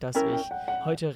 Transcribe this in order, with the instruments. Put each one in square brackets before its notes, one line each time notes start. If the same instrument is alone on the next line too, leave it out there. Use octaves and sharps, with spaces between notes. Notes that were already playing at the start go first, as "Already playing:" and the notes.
[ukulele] C#4 E4 A#4 [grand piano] G5
[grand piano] G5
F#5
F#5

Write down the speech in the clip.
dass ich heute